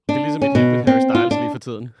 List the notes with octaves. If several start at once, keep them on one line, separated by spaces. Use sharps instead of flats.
D4
C#4
B2
C4
F4
D4